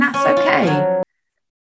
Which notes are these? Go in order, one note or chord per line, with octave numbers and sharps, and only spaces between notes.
C#4
F4
F3 F#3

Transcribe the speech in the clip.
that's okay.